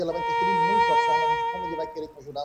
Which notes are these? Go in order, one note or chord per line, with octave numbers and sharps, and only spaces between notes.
A#4